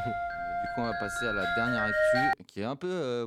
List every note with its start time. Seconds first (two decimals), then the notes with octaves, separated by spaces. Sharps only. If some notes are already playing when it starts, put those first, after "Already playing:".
Already playing: F5 F6
0.30 G6
0.66 G6
0.84 G6
0.92 F6 G#6
1.16 F6 G#6
1.41 F5 F6 G#6
1.66 D#5
1.78 G6 A#6
1.91 D#5
2.15 G5 G6 A#6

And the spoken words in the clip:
Mais du coup, on va passer à la dernière actu, qui est un peu euh,